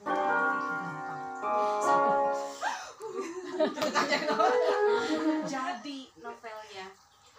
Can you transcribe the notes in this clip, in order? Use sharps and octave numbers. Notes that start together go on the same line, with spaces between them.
D4 F#4 C5 G5
C4 A#4
G#3 D6
C#4 F4 A#5
A4
B4
G#4
A#4
D#4
D#4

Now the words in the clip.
halaman itu gampang. Sampai jadi novelnya.